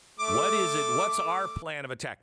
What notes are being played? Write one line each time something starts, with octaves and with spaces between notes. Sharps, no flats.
A3 D6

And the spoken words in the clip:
What is it? What's our plan of attack?